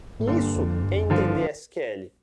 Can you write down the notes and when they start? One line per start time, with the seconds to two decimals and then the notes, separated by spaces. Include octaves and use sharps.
0.19 A2
0.27 G2 A#2 D3
0.55 F2
0.83 G2
0.96 F2
1.10 G2 D3 F3